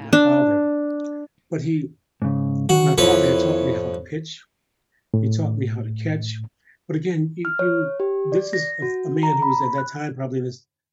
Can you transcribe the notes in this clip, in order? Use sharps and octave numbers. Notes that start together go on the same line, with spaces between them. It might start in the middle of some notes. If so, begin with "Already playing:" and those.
D4
G#2 C#3
D3 D#3 F#3 F#4
F2 B3 E4 B4 C#5
A2
F6
C#5
G4
D5
A#6
F#4
A#5
B5
F#6